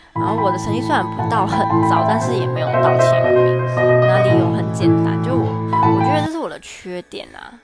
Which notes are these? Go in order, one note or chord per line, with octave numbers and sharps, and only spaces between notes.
A2 E3 B5
A5
G5 B5
A2 E3
A2 E3 F#5 A5
F#5 A5
G5 B5
A2 E3 A5 C6
G5 B5
E5 G5
F#5 A5
B2 C5
C5
D#5
F#5
B2 C5 E5
D#5 F#5
C5 E5
D#5
B2 D#5
C5
C5
B2 D#5
D#5
D#5
D#5 F#5
A2 E3
A2 E3
A2 E3
B5
A2 E3 F#5 A5
G5 B5